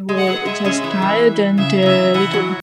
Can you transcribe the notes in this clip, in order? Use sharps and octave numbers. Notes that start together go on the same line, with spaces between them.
G#3
F#5
F#3
G#3 E5
G#3 C#4
E3
E3
C#3 E5
C#3
E3 E5
E3 F#5
F#3